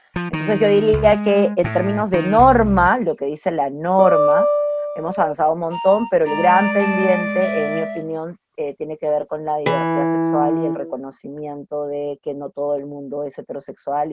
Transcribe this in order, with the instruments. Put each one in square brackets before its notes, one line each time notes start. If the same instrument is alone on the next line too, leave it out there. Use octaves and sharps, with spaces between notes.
[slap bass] F3
D#3
C#2
G#3
A2
D#3
C2
[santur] D5
[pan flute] A#5
[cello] G#3 D5 [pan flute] A#5
[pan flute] A5
E5
[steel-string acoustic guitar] E3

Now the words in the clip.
Entonces yo diría que en términos de norma, lo que dice la norma, hemos avanzado un montón, pero el gran pendiente, en mi opinión, eh, tiene que ver con la diversidad sexual y el reconocimiento de que no todo el mundo es heterosexual